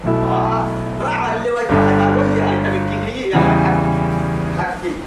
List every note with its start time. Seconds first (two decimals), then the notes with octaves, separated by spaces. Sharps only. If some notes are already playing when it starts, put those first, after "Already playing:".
0.04 B1 B2 A3 E4
1.69 G1 G2 D3
3.33 E2 C#3 E3 G3